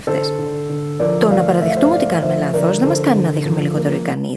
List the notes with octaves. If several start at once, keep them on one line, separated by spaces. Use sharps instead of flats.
D3 A4 C5
D3
D3
F3 A#4 D5
A3 D5 F5
A3 E5
F5
C5 E5
A3 D5 F5
F3 C5 E5
D3 A#4 D5
D3 A4 C5
D3
F3
A#3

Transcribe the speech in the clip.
αυτές. Το να παραδειχτούμε ότι κάνουμε λάθος δεν μας κάνει να δείχνουμε λιγότερο ικανοί.